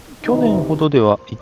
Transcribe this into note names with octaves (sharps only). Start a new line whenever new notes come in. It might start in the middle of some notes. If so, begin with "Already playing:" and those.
D2 C3 E3 D#4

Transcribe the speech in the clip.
去年ほどでは